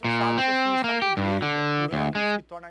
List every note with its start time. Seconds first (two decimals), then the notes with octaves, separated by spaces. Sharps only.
0.05 A#2
0.38 C4
0.84 A#3
1.02 G4
1.17 G2
1.42 D3
1.93 D2
2.15 G#3